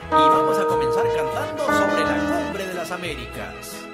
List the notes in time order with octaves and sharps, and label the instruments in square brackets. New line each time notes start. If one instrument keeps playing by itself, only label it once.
[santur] D#4 [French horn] A#4
[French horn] G#2 [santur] D4